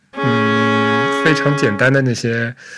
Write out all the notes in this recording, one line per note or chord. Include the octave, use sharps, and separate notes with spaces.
C#4 G#4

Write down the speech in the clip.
嗯非常简单的那些